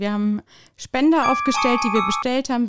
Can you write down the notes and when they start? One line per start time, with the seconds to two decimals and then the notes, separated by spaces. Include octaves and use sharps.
1.22 D6 G#6 D7
1.54 G#5 A5 C#6 D#6 C#7
1.78 G#5 D#7
1.96 D6 E6 C#7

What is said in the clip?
Wir haben Spender aufgestellt, die wir bestellt haben.